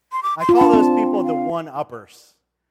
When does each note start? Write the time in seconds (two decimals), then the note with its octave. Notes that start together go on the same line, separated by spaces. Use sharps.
0.12 C6
0.23 D6
0.40 C6
0.49 F4
0.57 D4 A5
0.74 C4
1.24 F5